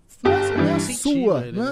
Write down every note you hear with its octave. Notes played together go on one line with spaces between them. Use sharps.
G1 G4
G2 E3 G3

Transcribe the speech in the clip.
não é, não é a sua, ele, não é né?